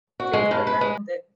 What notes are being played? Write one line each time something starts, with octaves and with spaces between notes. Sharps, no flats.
F#4
G#3
G2
B4
G#3